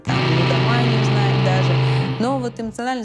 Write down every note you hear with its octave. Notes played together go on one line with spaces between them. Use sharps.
C3 F#3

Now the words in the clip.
там лудоманию знаем даже. Но вот эмоциональную